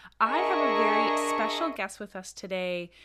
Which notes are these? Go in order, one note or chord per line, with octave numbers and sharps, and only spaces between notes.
D4 G#4 A#4 D#5 E5 C#6